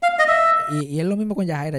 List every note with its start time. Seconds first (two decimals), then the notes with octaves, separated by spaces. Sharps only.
0.03 F5
0.19 D#5
0.28 E5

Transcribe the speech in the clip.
y, y es lo mismo con Yajaira.